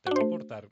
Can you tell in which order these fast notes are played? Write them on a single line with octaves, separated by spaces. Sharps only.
F#4 D4 C5 A3